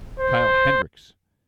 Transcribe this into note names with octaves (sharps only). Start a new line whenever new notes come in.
C5